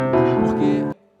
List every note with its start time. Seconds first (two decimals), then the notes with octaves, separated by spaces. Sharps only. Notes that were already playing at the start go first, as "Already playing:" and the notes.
Already playing: C3 C5
0.13 B2 E4
0.37 A3
0.60 D3